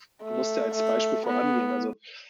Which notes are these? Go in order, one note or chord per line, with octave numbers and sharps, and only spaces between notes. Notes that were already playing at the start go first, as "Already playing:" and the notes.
A3
A3
B3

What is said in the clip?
du musst ja als Beispiel vorangehen. Also